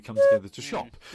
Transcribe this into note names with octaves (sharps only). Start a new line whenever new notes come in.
C#5